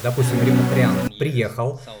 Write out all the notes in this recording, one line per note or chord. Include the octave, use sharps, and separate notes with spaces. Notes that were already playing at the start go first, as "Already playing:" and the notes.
B2 F#3 B3 C#4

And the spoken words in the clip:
Допустим, репатриант приехал,